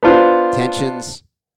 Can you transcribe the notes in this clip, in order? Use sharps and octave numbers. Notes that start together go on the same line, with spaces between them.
B3 D4 F4 C5